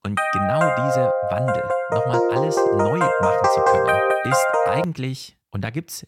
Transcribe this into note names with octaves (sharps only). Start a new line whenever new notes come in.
D#5 G5
C5 F5
C5 F5
C5 F5
A#4 D#5
F4 A#4
G4 C5
G4 C5
A#4 D#5
C5 F5
A#4 D#5
G4 C5
G4 C5
D#5 G5
D#5 G5
C5 F5
A#4 D#5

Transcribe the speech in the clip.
Und genau diese Wandel, nochmal alles neu machen zu können, ist eigentlich und da gibt's